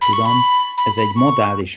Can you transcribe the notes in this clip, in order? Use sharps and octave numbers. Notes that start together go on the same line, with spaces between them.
B5
C#6
B5
B5
B5
C#6